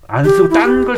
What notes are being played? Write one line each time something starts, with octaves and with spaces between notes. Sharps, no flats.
G4
E4
G4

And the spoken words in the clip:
안 쓰고 딴걸